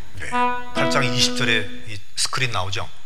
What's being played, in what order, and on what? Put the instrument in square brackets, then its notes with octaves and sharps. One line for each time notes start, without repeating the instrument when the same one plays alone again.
[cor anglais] B3
[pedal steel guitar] B3 [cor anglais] E4